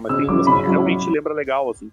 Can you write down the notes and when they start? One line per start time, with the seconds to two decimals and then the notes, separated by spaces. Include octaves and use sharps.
0.09 C#3 E6
0.28 F#3 C#4 E4 D6
0.47 C#3 B5
0.67 F#3 C#4 E4
0.85 F#3